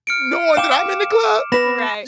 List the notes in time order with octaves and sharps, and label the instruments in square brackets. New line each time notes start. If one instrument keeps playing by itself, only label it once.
[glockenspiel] F6 C#7 D7
[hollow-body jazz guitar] F5 G5 [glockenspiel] D6 E7
[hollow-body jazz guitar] B3 B4 [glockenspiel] B5 A#6 E7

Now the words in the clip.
knowing that I'm in the club. Right.